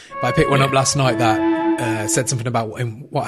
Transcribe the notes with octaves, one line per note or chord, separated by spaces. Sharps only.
C#5
E4 A5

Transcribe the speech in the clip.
but I picked one up last night that uh, said something about what, in, what